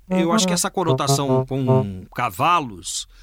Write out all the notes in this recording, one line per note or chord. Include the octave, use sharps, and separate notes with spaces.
F#3
A3
F#3
F3
C3
C#3
C3
C3